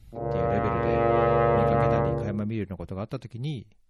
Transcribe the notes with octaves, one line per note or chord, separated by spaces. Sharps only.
C#2 A#2